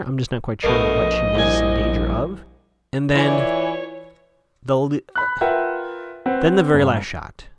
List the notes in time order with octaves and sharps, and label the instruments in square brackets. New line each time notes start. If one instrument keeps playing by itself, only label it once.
[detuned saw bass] A#1 [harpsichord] B2 A3 A#4 [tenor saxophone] D#5
[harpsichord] C2 G#5
[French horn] E3 [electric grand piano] E4 G#5 [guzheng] F4 D5 [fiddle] C#5
[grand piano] B5 F#6
F4 A#4 B4 E5 F#5 G5
C4 B4 F#5
G1 F5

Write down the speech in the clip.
I'm just not quite sure what she is in danger of. And then the uh, then the very last shot.